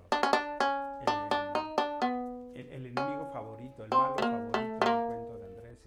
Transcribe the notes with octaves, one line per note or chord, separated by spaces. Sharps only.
D4
C#4
D4
C#4
D4
D4
D#4
D4
B3
C#4
C4
A3
A#3
A3
A3
A#3